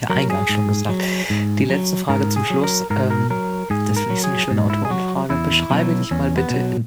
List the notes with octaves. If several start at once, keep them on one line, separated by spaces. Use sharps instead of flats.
F#3 A#4
G#4
G#2
F#3
G#2
F#3
G#2 A#4
G#4
F#3
A#4
G#2 A#4
A#4
F#3 A#4
G#2 G#4
A#4
F#3
G#4
G#2
E4
G#4
F#3 F#4
E2 E4
B2 F#3
E2 C#4
B3
B2 F#3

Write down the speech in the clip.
ja eingangs schon gesagt. Die letzte Frage zum Schluss. Ähm, das finde ich so eine schöne Autorenfrage. Beschreibe dich mal bitte in